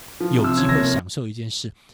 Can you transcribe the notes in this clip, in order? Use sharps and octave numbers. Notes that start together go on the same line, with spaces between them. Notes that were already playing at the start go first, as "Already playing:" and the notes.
F3
C3
E6
C#4 G#6
A#6
A#3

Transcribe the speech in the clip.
有机会享受一件事。